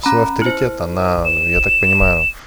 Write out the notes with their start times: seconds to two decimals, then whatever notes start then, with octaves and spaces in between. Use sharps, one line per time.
0.03 C#4 A#5 B5
0.42 E4 C5
1.25 E7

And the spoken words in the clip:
Свой авторитет она, я так понимаю,